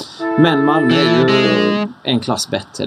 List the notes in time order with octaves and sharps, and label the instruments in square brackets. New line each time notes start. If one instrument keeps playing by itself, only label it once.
[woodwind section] E4 A4
[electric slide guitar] E3
G#3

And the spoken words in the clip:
Men Malmö är ju en klass bättre.